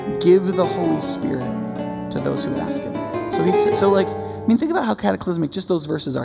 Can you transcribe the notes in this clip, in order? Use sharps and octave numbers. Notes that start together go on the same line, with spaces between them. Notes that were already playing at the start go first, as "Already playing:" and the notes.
Already playing: C#3 F3 G#3 C4 F#4 G#4
F#4
D#2 D#3 F#3 F4 G4
D4 E4
C#4
D4
B2 F#3 A3 C#4
D#4
D4
G#2 F3 G#3 D4
C#4 D#4
D4
C#4
D4
G2 D3 G3 D4 E4
D#4 F4
F4 G4
A4
F#4 G#4
G#4
G2 D#3 G#3 G4 A4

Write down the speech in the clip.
give the Holy Spirit to those who ask him? So he's so like, I mean, think about how cataclysmic just those verses are.